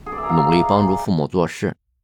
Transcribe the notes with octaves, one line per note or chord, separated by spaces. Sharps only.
G#4
D5
E5
A#5
F5